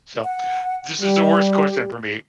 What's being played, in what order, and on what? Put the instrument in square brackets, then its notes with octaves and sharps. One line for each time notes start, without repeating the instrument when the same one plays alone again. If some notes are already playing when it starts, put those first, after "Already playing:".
[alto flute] F#5
[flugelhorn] G3 [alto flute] G4